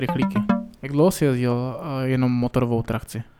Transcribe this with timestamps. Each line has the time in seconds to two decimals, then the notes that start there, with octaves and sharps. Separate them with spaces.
0.09 F3
0.22 G3
0.36 G#3
0.49 G3 A#3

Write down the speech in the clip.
rychlíky. Jak dlouho si jezdil uh, jenom motorovou trakci?